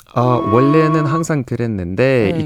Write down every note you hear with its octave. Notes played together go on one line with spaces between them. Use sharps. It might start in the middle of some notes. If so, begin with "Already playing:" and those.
E4 C#6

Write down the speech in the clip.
아, 원래는 항상 그랬는데 네.